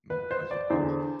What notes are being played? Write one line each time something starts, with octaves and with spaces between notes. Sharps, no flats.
B4
C5
D5
E2 D3 C5